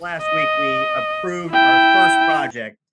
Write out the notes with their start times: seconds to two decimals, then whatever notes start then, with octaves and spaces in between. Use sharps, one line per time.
0.22 D#5
1.50 E4 G5